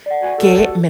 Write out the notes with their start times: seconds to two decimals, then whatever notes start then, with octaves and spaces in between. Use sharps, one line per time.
0.06 D5 F#5
0.22 F#4 G#5
0.37 F#4 G4 A4